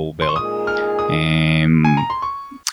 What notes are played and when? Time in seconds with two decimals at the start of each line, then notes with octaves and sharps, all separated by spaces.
0.22 C6
0.29 C#6
0.36 A#2 G#3 D#4 G#4 D#6
0.67 F6
0.99 D#6
1.84 G#5
1.97 A#5
2.10 C6
2.22 C#6